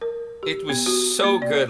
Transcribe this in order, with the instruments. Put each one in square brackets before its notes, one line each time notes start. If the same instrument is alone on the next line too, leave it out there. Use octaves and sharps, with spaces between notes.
[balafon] A#4
G4
B3
F#4
A#3
D5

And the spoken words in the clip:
It was so good.